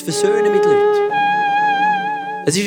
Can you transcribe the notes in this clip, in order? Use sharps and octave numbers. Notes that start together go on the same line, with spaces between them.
G#4
G#5